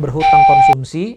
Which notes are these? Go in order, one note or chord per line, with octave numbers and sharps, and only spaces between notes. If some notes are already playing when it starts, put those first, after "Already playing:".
G5